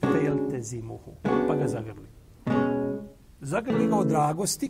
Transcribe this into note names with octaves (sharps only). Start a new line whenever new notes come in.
C#3 G#3 D4 F#4
C#3 G#3 B3 D4 F#4
B2 G#3 C#4
C#3 E3 A3